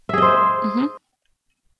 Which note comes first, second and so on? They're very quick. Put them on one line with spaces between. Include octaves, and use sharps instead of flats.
E5 G#4 D#5 C5